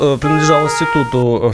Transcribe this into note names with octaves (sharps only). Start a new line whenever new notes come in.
G#4
A#4